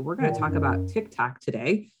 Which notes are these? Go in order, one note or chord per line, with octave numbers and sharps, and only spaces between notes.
D#3
A#2
G#2
F#2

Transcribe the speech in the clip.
We're going to talk about TikTok today.